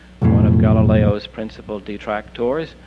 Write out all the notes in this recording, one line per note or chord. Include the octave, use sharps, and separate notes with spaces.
B1 F2 A2